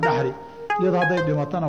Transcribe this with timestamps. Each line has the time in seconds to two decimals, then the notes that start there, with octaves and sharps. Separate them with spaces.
0.03 A#4
0.70 G#4
1.02 G#5
1.17 C5